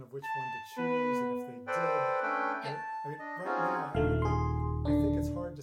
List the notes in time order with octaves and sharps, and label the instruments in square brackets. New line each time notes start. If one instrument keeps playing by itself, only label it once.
[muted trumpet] A5
[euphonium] B3 [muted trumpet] B4
[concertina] A4 B4 C5 D5 G5
A3 C#4 D4 A4 B4 G5
A5
D4 D#5
C4 C#4 D#4 F4 F#4 G#4
[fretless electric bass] D#1 [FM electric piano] D3 A3 F5
[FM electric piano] G#4 C6
D3 D4